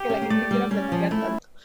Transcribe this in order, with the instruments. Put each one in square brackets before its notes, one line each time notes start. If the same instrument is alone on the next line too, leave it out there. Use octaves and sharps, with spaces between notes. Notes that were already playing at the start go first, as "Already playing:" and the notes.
Already playing: [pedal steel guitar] G4
[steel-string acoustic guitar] C#4
A#3
[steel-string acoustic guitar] A3 [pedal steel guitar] D5
[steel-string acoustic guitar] G3
[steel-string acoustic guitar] G3 [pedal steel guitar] C#4
[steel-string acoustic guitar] F3
[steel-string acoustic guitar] A3 [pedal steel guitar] E4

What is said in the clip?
que la gente quiera platicar tanto.